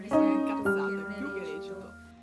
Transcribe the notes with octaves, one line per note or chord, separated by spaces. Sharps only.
C#4 D#4
G3 F6